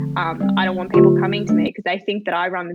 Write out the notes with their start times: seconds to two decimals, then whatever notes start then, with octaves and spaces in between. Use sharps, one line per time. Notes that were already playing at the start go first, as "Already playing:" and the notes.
Already playing: D3 F3 A3 C4
0.41 G3 C4
0.94 D3 F#3 A3 F4 G4
1.48 F#3 A3 D4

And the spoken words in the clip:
Um, I don't want people coming to me because they think that I run the